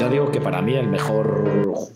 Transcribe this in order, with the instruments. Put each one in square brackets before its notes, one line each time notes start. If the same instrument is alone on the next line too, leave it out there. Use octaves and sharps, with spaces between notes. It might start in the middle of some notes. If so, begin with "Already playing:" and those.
Already playing: [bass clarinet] D3 [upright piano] A#3 D4 A4 C5 D#5
[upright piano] G3 C4 D#4 A#4